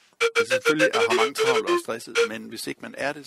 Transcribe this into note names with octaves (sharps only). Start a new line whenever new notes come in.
A#4
A#4
C5
A#4
C5
A4
A#4
F#4
A4
A4
A#4
A4
F4
A#4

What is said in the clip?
altså selvfølgelig er, har mange travlt og er stresset, men hvis ikke man er det,